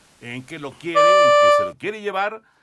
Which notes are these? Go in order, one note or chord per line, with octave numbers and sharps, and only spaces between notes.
D5